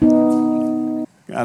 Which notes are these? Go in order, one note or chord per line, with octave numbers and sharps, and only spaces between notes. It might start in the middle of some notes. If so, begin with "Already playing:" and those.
B3 D#4